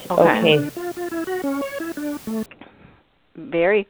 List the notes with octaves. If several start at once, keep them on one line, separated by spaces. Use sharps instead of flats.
D#4
A3
D4
F4
F4
E4
F#4
C#4
C#5
E4
D4
A3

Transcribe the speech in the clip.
Okay. okay. Very